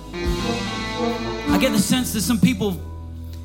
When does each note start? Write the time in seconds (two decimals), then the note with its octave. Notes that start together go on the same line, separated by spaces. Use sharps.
0.14 G2 F3
0.39 E3 G3 A#3
0.66 G2 A3
0.93 E3 A#3
1.19 A#2
1.45 G3 D4
1.65 A3